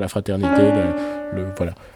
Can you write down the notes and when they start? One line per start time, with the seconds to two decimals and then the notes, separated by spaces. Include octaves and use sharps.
0.43 C#4
0.52 D4